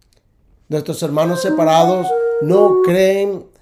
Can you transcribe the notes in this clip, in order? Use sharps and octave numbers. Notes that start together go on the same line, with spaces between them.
C5
D#4
F#5
A#4
F#4